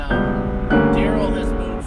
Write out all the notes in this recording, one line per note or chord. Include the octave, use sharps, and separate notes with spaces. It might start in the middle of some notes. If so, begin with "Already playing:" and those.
C#2 B2 G3 B3 G6
D2 D3 G3 A#3 C#4 F#6